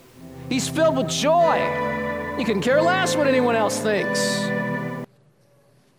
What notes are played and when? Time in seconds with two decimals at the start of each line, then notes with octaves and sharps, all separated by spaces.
0.15 E2 C3 E3
1.42 E2 D3 A3 B4 D5
2.70 A2 E3 B3 D4 A4 C5
3.97 C3 E3 G#3 B3 B4 D5